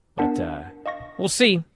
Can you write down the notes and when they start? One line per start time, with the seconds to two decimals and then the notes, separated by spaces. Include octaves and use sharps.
0.19 B3 D4 A#4 F#5 A5
0.86 D#5 F5 C#6 A#6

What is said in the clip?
but uh, we'll see.